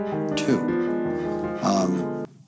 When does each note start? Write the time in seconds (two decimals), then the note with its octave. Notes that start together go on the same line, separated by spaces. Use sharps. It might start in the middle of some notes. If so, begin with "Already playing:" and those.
Already playing: G3 G#3
0.12 D#3
0.31 D4
0.50 B3
0.68 F3 D4
0.87 G#3
1.05 D#2
1.25 G#3
1.43 F3 F4
1.63 B3
1.81 D3
1.99 G#3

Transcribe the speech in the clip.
too. Um,